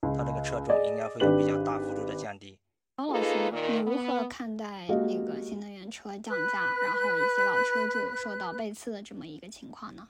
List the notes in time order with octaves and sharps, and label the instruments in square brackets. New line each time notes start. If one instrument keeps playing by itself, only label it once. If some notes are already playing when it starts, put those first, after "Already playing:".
[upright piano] C#2
G#4 D5 D#5
G#1 D4 G4 B4 F#7
[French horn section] A#3 D#4 F4 G#4 A4 B4
A#2 D#3
B3
[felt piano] G#3 A#3 F#4 G4 D#5 F5
[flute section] B4 F#6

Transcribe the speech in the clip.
它这个车重应该会有比较大幅度的降低。高老师呢？你如何看待那个新能源车降价，然后以及老车主受到背刺的这么一个情况呢？